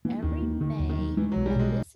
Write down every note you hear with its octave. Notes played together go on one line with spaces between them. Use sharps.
E3 A#3
D#2 D#3
A#3
D3 D#3
D#2
D#3
F#3
E3 G#3
F#3
B1
G3
B2 G#3